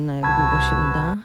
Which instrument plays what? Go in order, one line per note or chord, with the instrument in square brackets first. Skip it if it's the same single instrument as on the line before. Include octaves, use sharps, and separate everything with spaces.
[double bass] C2 [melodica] F#4 B4 E6 [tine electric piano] A5 B5 G#6